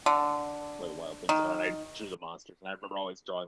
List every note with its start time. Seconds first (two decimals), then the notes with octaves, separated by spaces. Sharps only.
0.06 D3
1.29 D#3